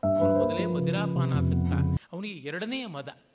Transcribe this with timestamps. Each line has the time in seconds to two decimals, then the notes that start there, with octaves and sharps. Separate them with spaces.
0.03 G2 E5
0.21 G2 B4
0.35 C5
0.41 A#3 B4
0.59 F3
0.78 C#3
0.97 C#3
1.15 C3
1.34 F2
1.52 B3
1.72 C#3